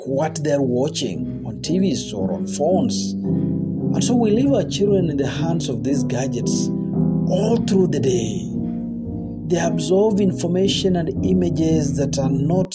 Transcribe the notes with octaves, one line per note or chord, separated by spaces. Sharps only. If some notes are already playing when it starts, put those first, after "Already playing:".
G#2 E3 G#3
G#2 E3 G#3
C2 B2 G#3
C2 B2 G#3
G2 D#3 F#3
G2 D#3 F#3
F#2 C#3 E3 G3 C4
F#2 C#3 E3 G3 C4
E1 D2 C#3
E1 D2 C#3
D2 D3 F#3 B3
D2 D3 F#3 B3
E2 B2 G3 C4 E4
E2 B2 G3 C4 E4
C2 A#2 F3 A#3
C2 A#2 F3 A#3
G#1 G#2 F3 A#3 D4
G#1 G#2 F3 A#3 D4
B1 B2 G#3 C#4
B1 B2 G#3 C#4
G1 F2 D3 F#3
G1 F2 D3 F#3
E1 E2 C#3
E1 E2 C#3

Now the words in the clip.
what they're watching on TVs or on phones. And so we leave our children in the hands of these gadgets all through the day. They absorb information and images that are not